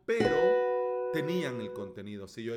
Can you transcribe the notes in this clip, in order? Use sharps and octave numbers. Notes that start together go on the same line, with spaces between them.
F#4 B4